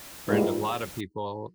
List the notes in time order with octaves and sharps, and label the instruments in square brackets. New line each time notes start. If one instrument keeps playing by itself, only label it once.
[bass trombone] G#2 [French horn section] E3 G3 A#3 F4 A#4